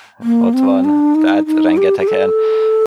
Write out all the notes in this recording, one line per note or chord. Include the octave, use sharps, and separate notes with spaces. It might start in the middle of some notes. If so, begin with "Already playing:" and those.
A#3
C4
D4
D#4
D#4
G4
G4
A4